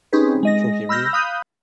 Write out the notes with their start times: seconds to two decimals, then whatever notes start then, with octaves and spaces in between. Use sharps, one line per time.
0.13 C4 C#4 D#4 G4 G#4 B4
0.43 G#3 D#5 A#6
0.89 B5 E6 F6 G6 A#6
1.13 F5 B5 D#6 F#6 G6 D#7